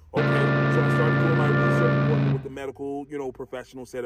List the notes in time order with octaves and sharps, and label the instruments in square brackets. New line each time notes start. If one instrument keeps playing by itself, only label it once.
[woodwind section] C2 F4 D5 [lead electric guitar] C#3 A3